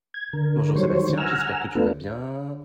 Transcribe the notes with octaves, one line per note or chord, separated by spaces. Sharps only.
G#6
D3 A#4
D#3 F#3 G3 C5 C#5
F#5 G#5 A#5 E6 F6
A3 B3 D4 F4 A4 B4